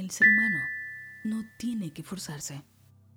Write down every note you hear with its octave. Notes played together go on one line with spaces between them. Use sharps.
A6 B6